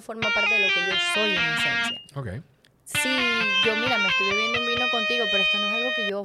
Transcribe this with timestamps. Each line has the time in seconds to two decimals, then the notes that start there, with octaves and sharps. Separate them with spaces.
0.23 A#4
0.46 G#4
0.69 G4
0.91 F4
1.14 D#4
1.37 A#3
1.59 A#3
2.95 D4
3.18 F4
3.41 C5
3.63 D4
3.86 A#4
4.08 C5
4.31 D5
4.54 D#5
4.77 D#5